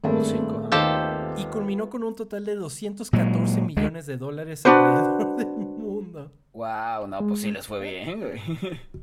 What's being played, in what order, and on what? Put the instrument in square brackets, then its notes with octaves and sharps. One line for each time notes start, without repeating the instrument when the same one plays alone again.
[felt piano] G#1 A3 G#4 [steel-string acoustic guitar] G2 A#3 D4
[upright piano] D#2 D#4 F5 [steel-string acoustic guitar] B3 F4 [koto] G4 A4 C5
[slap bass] A#2 F#3 G#3
D2 G#3
[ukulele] D4 F#4 B4 C5
[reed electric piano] G#3